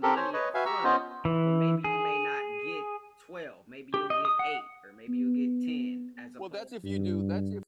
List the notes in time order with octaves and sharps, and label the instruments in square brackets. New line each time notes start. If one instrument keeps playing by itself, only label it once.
[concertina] C4 G4 A4 A#4
C5 C#5 G#5
B4 C#5 D#5
F#4 B4 E5 F5 G#5
G4 A#5 C#6 E6
B3 C#4 F4 C5 D#5
[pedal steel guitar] E3
G#4
G4
D#5
D#6
F#5
[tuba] B3
G2